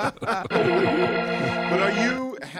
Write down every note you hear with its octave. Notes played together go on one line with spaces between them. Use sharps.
F3 A#3 A#4 E5 F5 G#5